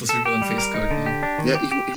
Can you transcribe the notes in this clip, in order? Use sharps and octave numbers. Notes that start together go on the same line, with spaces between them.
A4
G4
G3
A#4
D#4
D3
G4
D4
D#3
G4
G4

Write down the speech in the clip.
das will man dann festgehalten haben. Ja, ich, ich